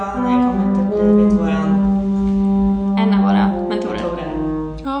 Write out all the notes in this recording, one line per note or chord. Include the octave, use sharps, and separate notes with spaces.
B3
G3
G#3
G3
G3
G3
G3
F3
D#3